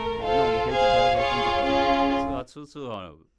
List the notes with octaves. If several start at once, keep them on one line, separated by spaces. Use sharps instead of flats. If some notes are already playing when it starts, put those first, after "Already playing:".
Already playing: A3 A#4
F4 A4 C5 F5
G#4 C5 F5 G#5
F4 G#4 C#5 F5
C#4 F4 G#4